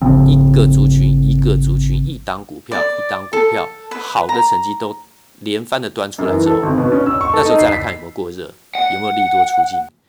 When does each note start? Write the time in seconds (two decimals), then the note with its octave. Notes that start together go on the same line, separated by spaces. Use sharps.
0.02 G#1 C#3 F3 C4
2.72 D5
3.33 A4
3.91 B4
4.29 A#5
6.18 F#2
6.31 E3
6.46 A4
6.63 G#1
6.78 B2
6.92 C#4
7.06 E6
7.21 C#6
7.33 A4
7.45 D#4
7.59 C7
7.73 B6
8.75 F#5